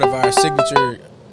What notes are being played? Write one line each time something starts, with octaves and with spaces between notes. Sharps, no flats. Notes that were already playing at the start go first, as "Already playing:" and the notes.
G4
G4
G4
E5
B4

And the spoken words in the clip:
of our signature